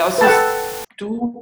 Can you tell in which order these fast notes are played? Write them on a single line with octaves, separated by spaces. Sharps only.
B4 A5 G5 F#5 A4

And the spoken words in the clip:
also do